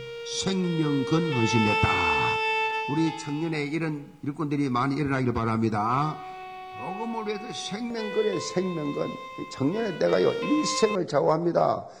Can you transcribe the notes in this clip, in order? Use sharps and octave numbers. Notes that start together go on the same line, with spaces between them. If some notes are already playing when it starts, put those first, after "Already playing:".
Already playing: A#4
A#4
A4
A4
G#4
F#4
B4
C5
B4
A#4
C5